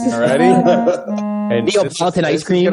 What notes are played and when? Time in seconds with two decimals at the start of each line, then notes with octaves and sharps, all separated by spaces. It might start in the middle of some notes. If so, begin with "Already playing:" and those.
Already playing: A#3
0.39 B3
0.62 A#3
1.06 G#3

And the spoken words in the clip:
You ready? And Neapolitan this ice cream?